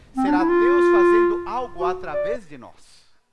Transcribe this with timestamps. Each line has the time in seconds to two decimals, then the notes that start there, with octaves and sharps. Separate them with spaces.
0.17 C4
0.27 D4
0.39 E4
0.49 F4
1.79 F#4
2.12 D5